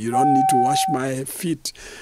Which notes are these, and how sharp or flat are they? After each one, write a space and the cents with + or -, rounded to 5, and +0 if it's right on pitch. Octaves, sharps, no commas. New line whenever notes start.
G5 -35